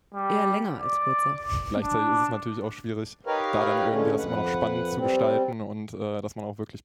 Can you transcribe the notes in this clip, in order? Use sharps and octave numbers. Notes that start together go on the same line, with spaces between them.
G3
D5
D4
D#4 G4 A#4 B4 C#5 F5
D3 E3 G#3 A3 C#4
F2 B4 F#5
G3 C4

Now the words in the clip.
eher länger als kürzer. Gleichzeitig ist es natürlich auch schwierig, da dann irgendwie das immer noch spannend zu gestalten und äh, dass man auch wirklich